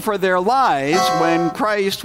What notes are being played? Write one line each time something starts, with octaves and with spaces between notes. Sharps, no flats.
F#4 C5 E5 F#5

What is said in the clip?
for their lives when Christ